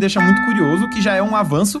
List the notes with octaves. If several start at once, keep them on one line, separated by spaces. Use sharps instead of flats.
B3 A5 E6 A6 C#7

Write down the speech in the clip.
deixa muito curioso, que já é um avanço,